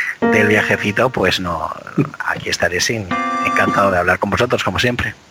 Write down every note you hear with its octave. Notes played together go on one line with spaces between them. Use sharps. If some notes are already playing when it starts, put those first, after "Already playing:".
A#3
B3 C4 F4 D6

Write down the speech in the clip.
del viajecito, pues no, aquí estaré sin encantado de hablar con vosotros, como siempre.